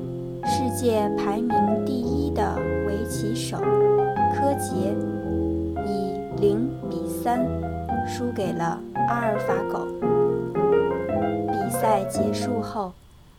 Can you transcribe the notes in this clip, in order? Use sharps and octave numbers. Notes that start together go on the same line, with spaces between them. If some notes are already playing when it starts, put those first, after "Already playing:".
Already playing: C3 F3 C4
G2 F3 A#3 C#4 G#5
C#2 C#3 E3 G#3
G#2 F3 G#3 C#4 G#5
E5
E2 C#3 G3 A#3
E2 C#3 G3 C5
C2 C3 E3
G4
C3 G3 C4 G#4
G#4
G5
G2 F3 G#3 C4 G#5
G#5
G5
G#2 E3 G3 C4
E2 E3 G#3 C#4
C#2 C#3 G3 F5
C2 C3 E3
F2 E3 G3 C4
E2 E3 G3 E5
F5
G2 F3 A#3 G5
A#2 G3 A#3
C3 G3 A#3 C#4 G#5
F5
E5
C5
A#2 F3 C4 A#4
C#2 C3 F3 A#3 G#4
A#4
F2 C#3 G3 C#4 G#4
A#4
C5
G#2 E3 G#3 E5
G5
F5
G5
C3 G3 A#3 F5
C5
C#5
E5
C#5
G#2 G3 A#3 E5
F5